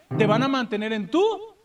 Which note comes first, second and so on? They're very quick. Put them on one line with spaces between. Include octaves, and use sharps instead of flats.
C3 D#3 G3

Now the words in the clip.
te van a mantener en tu